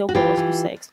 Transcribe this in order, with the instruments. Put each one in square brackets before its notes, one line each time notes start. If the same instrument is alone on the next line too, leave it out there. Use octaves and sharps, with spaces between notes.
[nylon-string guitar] F#4
E3 F4 G4
E3